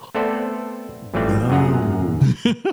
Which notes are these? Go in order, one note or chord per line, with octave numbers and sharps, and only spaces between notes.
A3 B3 C4 A4 C5 D5
A1 E3 F3 G3 A3 C4
F#2 A#2 G#4 F#5 A#5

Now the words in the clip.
No.